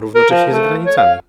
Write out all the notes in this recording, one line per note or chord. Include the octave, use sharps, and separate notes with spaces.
A#4
F3
A3
C#5
F5